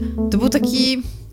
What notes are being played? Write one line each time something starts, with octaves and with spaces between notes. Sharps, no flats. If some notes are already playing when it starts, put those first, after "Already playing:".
Already playing: A3 B3
A3
G#3
A3
B3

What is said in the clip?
To był taki...